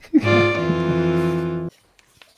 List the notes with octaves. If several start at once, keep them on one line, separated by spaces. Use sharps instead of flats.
G#2 F4 D5
F2 E3 F4